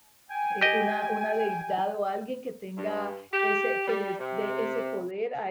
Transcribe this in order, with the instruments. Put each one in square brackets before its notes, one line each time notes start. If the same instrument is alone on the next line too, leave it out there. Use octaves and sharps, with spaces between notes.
[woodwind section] G5 G#5
[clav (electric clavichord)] G4 D#5
[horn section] G2
G4
G3
C3